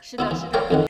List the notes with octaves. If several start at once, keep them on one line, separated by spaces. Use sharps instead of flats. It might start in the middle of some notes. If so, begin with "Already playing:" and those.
B3 E4 F4
E3
A#4 C#5 D5 F5 G5
F2 D#3 F#5